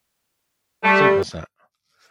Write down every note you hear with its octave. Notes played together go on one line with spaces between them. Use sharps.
G3 A3